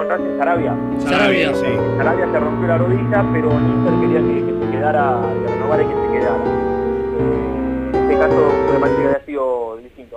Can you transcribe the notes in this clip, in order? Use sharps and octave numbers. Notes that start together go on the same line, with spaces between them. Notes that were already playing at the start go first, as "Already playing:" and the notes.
Already playing: G#3 D5
C#4
B1
C#4
G3 C#5
B4
A#1
A#4
A#2 A4
A#1
B1
B1
B1
F3
A3
A2
F#3 B4
A#4
A3
A4
C2 G#4
A#4
A#3
B4
C2 G4
A#3
C2
C3
C2 G4
C#5
C2 A#4
A4
C#3 A#4
B4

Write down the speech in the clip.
en Racing? Sarabia. Sarabia. sí. Sarabia se rompió la rodilla, pero en Inter querían que, que se quedara, que renovara y que se quedara. Eh, este caso me parece que había sido distinto.